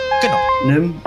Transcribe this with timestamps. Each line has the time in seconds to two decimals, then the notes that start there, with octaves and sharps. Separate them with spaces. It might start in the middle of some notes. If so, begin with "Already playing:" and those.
Already playing: C5
0.11 G#5
0.49 C6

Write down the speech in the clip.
Genau. Nimm.